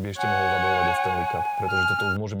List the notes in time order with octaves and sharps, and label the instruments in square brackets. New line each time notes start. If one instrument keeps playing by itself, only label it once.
[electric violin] C#5 F#5 [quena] G#5
[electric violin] F6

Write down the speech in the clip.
by ešte mohol zabojovať o Stanley Cup. Pretože toto už môže